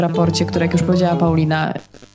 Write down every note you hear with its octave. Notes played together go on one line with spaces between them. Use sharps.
E3
A4
G2
A4
G2
F2 A#4
F2
B4
E3
C#5
E3
C#3 G#4
F2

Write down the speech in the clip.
raporcie, który, jak już powiedziała Paulina,